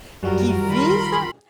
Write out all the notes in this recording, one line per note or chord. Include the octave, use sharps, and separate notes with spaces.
F#2 F#3 G3 F4 F#4 A#4
D#3 B5 C6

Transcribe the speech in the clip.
qui vise